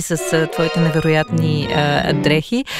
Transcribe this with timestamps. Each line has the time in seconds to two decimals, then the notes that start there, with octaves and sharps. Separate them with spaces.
0.18 F4 F#4 D5 E5
0.51 A#4 C5 D#5 F#5 D#6 F6
0.89 D#6
1.26 F#2 A2 B3
1.62 F2 F3 A#4 A#5 A#6
2.01 E3 F#3 G3 D4